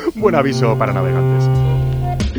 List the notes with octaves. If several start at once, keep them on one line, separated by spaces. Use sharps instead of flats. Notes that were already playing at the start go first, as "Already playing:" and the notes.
A#2
C3
C3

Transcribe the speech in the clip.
buen aviso para navegantes.